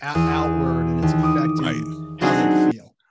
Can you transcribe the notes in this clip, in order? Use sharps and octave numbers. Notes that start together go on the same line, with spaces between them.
E2 D#6
D#2
D6 D#6
F#3 C4 D4 D#4 F#4 G#4